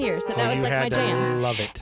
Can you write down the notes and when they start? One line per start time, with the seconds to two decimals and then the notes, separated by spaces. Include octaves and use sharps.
0.02 G#4 A#4
0.25 G3
0.94 D#3 C4 F#6 G#6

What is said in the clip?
years. So Oh, that was you like my jam. Love it.